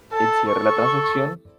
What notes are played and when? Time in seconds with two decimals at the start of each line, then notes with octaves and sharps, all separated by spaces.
0.12 A4 A5
0.49 A4 C#6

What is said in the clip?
El cierre de la transacción,